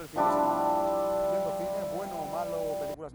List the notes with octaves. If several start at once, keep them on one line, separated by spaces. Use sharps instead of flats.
F3 G3 D4 E4